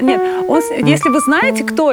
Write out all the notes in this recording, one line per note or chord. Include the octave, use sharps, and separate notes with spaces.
F#4
A#4
D3
D6
A3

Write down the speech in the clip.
Нет, он, если вы знаете, кто